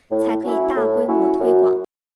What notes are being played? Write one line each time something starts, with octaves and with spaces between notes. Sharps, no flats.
A2
F#3 C#4 E4
A2
F#3 C#4 E4
F#2